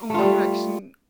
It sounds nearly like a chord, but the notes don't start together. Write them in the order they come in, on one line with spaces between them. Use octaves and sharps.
A3 F4 G3